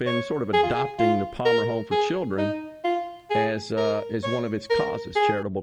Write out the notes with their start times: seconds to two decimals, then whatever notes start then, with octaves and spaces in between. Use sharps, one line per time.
0.06 C#5
0.53 G#4
0.63 F4
0.73 G#4
0.99 F4
1.45 A#4
1.91 G#4
2.38 D#4
2.84 F4
3.30 G#4
3.77 A#4
4.23 C#5
4.70 A#4
5.15 G#4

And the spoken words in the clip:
and sort of adopting the Palmer Home for Children as uh, as one of its causes, charitable